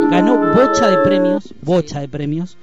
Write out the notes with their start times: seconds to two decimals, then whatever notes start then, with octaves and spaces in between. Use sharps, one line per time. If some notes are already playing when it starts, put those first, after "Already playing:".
Already playing: D4 E4 G#4
0.13 G#3
0.41 A4
0.70 C#5
0.97 D4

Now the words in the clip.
ganó bocha de premios, bocha de premios.